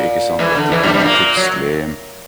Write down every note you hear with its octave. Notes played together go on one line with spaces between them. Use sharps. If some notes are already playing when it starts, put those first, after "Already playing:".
Already playing: A#2
E2 E3
D3
E2 E3
G2 G3
G2 G3
A#2 A#3
F#3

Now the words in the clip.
At de kunne plutselig